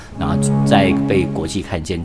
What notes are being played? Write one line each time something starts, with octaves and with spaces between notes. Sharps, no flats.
C#3 G#3 C#4